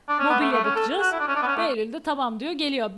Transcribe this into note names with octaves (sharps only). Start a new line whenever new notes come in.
D4
C#4
B3
A3
A3
C#4
A4
F#4
E4
D4
C#4
D4
B3
C#4
A3